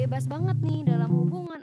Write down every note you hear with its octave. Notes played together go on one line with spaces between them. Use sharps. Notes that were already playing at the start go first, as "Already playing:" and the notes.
Already playing: A2 C3
A#2 D3
D3 F3
D3 F3